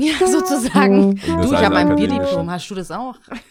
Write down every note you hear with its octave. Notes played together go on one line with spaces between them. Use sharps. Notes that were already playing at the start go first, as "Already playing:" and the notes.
F#4
G3
E4
D4
C#4